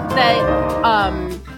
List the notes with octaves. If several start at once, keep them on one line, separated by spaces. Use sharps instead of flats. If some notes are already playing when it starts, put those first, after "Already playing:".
Already playing: G1 G2 D#3
C5
D5
C5
D5
D#2 D#3 A#3 D#4 D#5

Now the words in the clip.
that um,